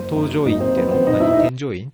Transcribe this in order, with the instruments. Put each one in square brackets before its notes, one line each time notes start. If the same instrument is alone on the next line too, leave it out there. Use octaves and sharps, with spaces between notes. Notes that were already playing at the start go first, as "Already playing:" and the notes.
Already playing: [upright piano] F#1 C5
F#2 D#3
F#1 D#4
C4
F#2 D#3 B3
C4
E1 D#4
E4
D#4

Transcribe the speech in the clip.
搭乗員っていうの？何？添乗員？